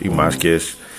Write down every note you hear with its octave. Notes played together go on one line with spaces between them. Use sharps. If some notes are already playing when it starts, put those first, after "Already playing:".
C2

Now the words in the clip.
Οι μάσκες,